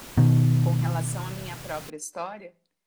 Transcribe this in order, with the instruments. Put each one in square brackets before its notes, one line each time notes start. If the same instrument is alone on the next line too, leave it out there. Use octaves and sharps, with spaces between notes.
[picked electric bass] B2 D#3